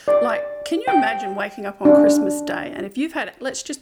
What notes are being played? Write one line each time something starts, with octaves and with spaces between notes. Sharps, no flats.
D5
G5
D4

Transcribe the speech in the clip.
Like, can you imagine waking up on Christmas Day and if you've had, let's just